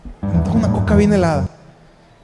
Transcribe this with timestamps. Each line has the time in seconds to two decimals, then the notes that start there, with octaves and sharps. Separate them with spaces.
0.23 G2
0.34 E2
0.45 F#2
0.56 A2
0.67 G2
0.77 F#2
0.89 E2
1.21 F#2